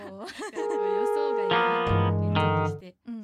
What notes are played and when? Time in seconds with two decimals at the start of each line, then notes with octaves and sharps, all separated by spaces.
0.57 G#4 A#4
1.51 F3 A#3 B3
1.87 G2 E3 G#3
2.36 D3 D#3